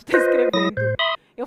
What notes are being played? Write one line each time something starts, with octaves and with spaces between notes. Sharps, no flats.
F4 B4 C5 D#5
F#3 E4 D#6 A#6
A2 C5
E5 B5 C6 D#6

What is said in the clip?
está escrevendo. Eu